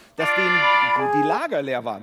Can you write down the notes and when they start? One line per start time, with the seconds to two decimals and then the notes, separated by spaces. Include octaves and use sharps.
0.20 D4 F4 D5
0.62 B5
0.98 G#4